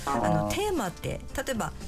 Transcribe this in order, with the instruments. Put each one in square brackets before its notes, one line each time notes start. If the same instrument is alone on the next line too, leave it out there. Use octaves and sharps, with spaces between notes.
[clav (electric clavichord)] C#3
A#2
G#2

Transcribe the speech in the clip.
あのテーマって例えば